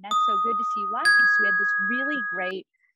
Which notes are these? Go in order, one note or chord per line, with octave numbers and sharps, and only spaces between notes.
D#6
G#6